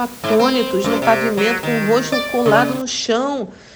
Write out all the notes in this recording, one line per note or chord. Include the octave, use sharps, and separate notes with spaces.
G#2
C4
F#2
C3
F#3
D#3
D5
C#3